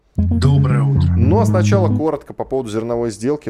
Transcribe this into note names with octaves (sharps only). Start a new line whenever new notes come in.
F2 G#3
A#3
C#3 B3
G#3
C#3 G#3
F2 F3
G#2 F3
F#3
G#2
G#3
G#2 F#3
B3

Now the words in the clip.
Доброе утро. Ну а сначала коротко по поводу зерновой сделки.